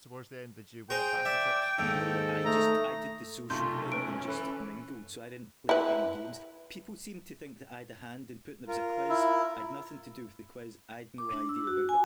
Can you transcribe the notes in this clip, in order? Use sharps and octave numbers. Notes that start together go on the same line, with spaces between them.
G#4 C5 G5 A#5
D5 E5
D#2 G#2 A4
A3 D#4 A#5
B1 F#2 C3 A3 F4 C6 G6
C#4 B4 C#6 D7
E3 A4
E4 B4
F4 A#4
E4
D6
D4
E6
F#4
G#5